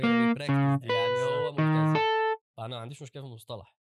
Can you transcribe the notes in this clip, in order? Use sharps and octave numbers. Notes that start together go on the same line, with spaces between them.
A#3
C#3
B4
D#3
A4